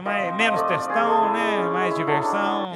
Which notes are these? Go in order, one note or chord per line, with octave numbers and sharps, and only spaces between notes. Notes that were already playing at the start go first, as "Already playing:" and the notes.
F3 D#5
C4
F3 D#5
A3 D5
F3 D5
C4 G#4
G#3 A4
E4
G#3
C#4
G#3
E4
F#3 A4
D4
F#3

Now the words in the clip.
Mais, menos textão, né? Mais diversão.